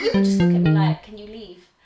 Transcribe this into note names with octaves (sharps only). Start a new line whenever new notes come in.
G3
F3
D#3